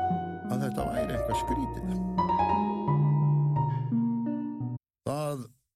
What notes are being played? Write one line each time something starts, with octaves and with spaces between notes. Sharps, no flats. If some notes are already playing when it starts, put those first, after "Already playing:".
Already playing: F#2 F#5
F3
G#3
A#1 F5
D#5
A#1 D5
A#5
A#1 A#5
F#3
F3 B5
A#5
G#5
G#3 A#5
D3 B5
D3
B2 A#5
A#3
D4
B2